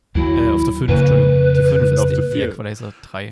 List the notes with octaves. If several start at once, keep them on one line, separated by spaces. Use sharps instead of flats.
D#2 F#3 E4
F2 C#3 A#3 B4